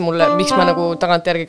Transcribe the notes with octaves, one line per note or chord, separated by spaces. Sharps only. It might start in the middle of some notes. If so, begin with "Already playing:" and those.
D4
C4